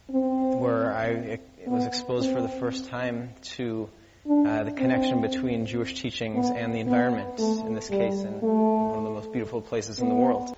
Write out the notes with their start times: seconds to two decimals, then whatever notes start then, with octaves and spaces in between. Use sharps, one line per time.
0.11 C4
1.67 B3
2.19 C4
4.26 D4
4.79 C4
6.34 B3
6.87 B3
7.38 A3
7.91 G3
8.43 A3
9.98 B3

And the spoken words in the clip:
where I was exposed for the first time to uh, the connection between Jewish teachings and the environment, in this case, in one of the most beautiful places in the world.